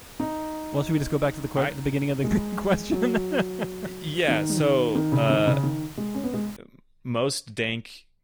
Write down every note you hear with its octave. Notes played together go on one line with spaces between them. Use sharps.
D#4
G#3
F#3
D#3
D#3
C#3
D#3
C#3
D#3
G#3
C#4
B3
G#3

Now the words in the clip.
Well, should we just go back to the que- I- the beginning of the question? Yeah. So, uh, most dank